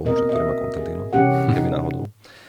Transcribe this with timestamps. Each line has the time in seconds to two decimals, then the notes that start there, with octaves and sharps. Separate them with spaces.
0.05 B2 C4 A#4 D#5
0.29 D#5 E5
0.78 G#4
1.13 C3 E3 C#4 G4 F#5
1.48 D#4